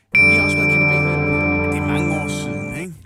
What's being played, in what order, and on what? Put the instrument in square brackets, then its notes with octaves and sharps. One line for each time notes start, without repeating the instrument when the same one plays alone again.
[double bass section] F2 D3 G3 [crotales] D7